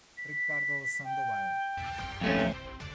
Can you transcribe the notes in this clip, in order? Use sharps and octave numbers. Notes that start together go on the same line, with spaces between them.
B6
G5
F2 A3 C#4